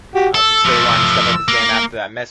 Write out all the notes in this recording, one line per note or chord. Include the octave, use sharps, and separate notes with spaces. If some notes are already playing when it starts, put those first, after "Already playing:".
F#4 G4
A4 E6
F3 A3
A#3